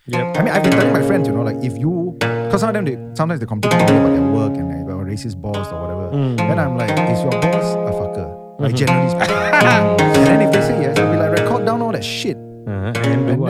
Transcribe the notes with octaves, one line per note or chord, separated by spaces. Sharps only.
F3
D#3
D#3
C#3
A#2
C#3
A#2
G#3
F3
D#3
C#3
G#3
F3
F3
D#3
F3
G#3
F3
G#3
F3
G#3
G#3
F3
D#3
C#3
D#3
A#2
G#2
A#2
A#2
C#3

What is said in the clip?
Yep. I mean, I've been telling my friends, you know, like if you, because some of them they sometimes they complain to me about their work and they got a racist boss or whatever. Mm. Then I'm like, is your boss a fucker? Like Mm-hmm. generally speaking. and then if they say yes, I'll be like, record down all that shit. Uh-huh. And do and what?